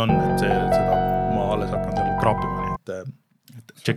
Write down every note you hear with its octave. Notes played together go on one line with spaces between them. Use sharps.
F#1 F#2 F#3 G5
G5
F#5
E5
F#5
E5
G5
B5
C6
C6